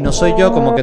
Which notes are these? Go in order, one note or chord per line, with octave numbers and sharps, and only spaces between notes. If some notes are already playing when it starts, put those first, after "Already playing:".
Already playing: F2 C3 E3
A3
A#3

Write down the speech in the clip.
no soy yo, como que